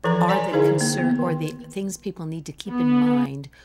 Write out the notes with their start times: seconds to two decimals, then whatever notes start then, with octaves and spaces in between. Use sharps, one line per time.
0.04 E3 F3 A4 B4 A#5
0.28 C#5 D5 G#5 A#5 C6
0.52 D3 D#4 E4 G#4 C5 F5
0.81 A#3
0.98 B3
1.19 D#3
2.69 B3